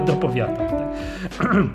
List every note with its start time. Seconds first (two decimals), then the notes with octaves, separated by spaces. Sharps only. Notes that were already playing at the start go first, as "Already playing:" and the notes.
Already playing: F#3 F#4
0.48 E4
0.60 E4
0.72 D4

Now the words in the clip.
dopowiadam. Tak?